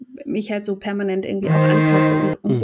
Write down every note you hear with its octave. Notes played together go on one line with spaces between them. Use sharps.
D#3 C5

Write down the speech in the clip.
mich halt so permanent irgendwie auch anpasse und, und mhm.